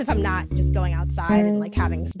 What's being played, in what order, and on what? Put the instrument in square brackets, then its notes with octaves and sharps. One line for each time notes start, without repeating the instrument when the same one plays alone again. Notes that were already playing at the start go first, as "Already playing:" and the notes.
[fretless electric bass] D#2
C#2
G#3
E2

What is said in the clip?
if I'm not just going outside and like having some